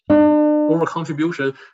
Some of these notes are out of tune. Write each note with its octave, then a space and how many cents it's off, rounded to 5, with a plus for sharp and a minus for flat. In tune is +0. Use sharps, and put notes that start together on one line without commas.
D4 +40